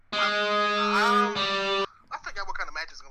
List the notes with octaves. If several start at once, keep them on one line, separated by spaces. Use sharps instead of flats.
G#3
G3